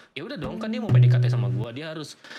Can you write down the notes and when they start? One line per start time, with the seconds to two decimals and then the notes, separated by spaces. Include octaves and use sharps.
0.44 A3
0.89 B2